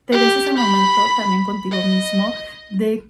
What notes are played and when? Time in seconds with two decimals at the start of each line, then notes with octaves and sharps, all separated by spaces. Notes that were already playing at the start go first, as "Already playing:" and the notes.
0.12 G4
0.57 B5
1.71 D#5